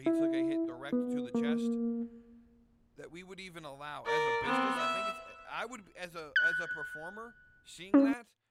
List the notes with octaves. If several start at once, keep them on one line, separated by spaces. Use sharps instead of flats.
E4
B3
A#3
A#4 D5
B3 C4
E5
F#6
C#4